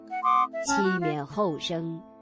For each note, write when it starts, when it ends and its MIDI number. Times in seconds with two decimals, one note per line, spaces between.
0.10 0.19 78
0.24 0.43 78
0.24 0.43 84
0.24 0.43 86
0.24 0.43 87
0.52 0.63 76
0.67 0.83 61
0.67 0.83 81
0.67 0.83 89
0.83 1.00 66
1.00 1.10 65